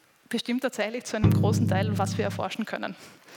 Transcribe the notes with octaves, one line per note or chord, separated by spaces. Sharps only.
G#2 C3 D#3 F3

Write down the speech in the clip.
bestimmt tatsächlich zu einem großen Teil, was wir erforschen können.